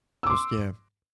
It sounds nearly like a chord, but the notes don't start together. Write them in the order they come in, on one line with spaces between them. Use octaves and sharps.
E6 D6 C6